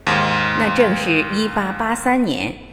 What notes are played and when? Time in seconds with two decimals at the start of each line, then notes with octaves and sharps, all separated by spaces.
0.07 D#2 G#2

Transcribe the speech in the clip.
那正是一八八三年。